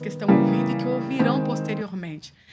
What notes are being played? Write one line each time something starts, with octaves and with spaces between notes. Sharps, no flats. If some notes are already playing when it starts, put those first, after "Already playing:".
Already playing: D#3 B3
C#3 E3 G3 A#3
D#3 G#3 C4